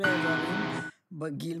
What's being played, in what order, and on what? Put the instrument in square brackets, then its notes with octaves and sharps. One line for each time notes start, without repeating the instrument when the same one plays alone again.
[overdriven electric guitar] E2 C3 [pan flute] D#4 [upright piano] F#6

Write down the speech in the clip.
האיברים בגיל